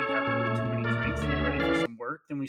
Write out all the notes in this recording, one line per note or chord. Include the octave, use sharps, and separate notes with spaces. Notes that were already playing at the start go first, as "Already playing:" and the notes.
Already playing: A4 C#5
C#4
A#2
A3
A#2
A3 A#4 D5
D2
D3 C#5 E5
C#4
E3 D5 F5